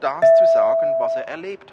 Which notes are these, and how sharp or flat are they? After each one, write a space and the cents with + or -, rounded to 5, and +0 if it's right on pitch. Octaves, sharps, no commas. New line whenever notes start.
E5 +0